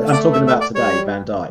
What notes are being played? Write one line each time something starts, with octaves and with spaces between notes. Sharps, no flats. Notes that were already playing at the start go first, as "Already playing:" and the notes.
Already playing: A3
D5
E5
E5
D5
G3 C#5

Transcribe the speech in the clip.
I'm talking about today, Van Dijk.